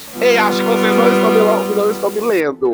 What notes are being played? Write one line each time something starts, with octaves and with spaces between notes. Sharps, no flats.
G3 B3 F4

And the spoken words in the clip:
Ei, acho que vocês não estão me, não estão me lendo.